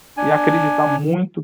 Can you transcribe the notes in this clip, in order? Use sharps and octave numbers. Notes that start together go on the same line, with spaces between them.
D4 G#5